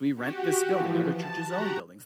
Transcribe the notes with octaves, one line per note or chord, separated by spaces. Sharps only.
F#4 G4
E3 F3
A5
F#4 G4 F#5 A#5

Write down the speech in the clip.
We rent this building. Other churches own buildings.